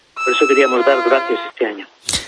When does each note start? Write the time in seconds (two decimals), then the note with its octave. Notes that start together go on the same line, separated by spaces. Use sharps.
0.19 E6
0.79 F4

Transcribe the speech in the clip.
por eso queríamos dar gracias este año.